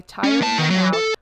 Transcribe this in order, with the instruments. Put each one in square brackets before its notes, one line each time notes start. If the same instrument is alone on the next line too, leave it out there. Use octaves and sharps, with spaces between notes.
[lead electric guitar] C#4
A2 A5
D#3
F#3
A4